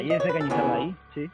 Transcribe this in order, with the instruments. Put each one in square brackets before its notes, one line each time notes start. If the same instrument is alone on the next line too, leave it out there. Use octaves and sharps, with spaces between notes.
[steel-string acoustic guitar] D#5
C#5
B4
A4
D#2 C#3 E3 B3 E4 G#4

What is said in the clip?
Ahí en ese cañizar de ahí, Sí.